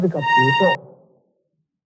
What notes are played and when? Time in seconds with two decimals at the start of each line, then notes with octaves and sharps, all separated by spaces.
0.24 A#5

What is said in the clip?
なぜかっていうと、